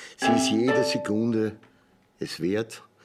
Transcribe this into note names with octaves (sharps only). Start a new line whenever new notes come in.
C4 G4 A4 E5
A4 D5 A5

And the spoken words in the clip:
sie ist jede Sekunde es wert,